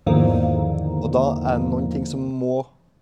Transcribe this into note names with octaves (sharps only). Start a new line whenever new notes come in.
E2 G#2 D3 D#3 F3 A#3